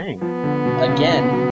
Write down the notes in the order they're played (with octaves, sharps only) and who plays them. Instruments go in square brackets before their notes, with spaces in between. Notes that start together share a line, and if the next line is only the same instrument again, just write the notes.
[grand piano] F3 [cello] B3
[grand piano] D3
B2
C#3
D3
F#3